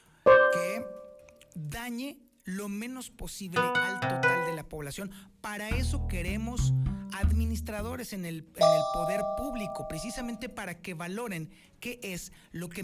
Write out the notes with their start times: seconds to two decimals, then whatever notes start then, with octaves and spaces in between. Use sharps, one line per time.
0.26 C5 D5
3.56 B3
3.75 F#5
4.02 C3
4.23 B4
5.71 D#1
6.28 C#2
6.58 C3
6.86 G3
7.23 D#2
7.79 F2
8.61 D#5 E5 G5 D6